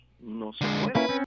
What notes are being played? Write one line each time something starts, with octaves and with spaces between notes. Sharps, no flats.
D3 G#3
A#3 C#4 E4 B4
C4 C#4